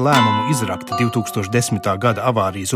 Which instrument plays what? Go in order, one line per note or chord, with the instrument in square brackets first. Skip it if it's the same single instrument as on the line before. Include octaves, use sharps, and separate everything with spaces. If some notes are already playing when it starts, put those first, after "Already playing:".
[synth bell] B3 E6 F#7 [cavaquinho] C5 A5 B5
[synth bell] F5 D6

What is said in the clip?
lēmumu izrakt 2010. gada avārijas